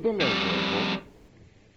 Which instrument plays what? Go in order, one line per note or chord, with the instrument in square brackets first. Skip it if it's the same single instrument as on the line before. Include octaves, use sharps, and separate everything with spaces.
[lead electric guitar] F2 G3